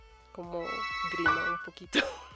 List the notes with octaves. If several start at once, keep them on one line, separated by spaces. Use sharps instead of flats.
C#6 E6 B6
D6 F#6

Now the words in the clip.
como grima un poquito.